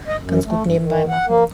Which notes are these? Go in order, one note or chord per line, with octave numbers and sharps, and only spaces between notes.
D#5
F#2
A3
G2
D#3
F#5
A#3